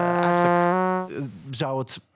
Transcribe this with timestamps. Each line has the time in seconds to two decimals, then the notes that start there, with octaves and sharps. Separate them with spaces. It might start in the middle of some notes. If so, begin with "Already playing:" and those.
Already playing: F3
0.73 F#3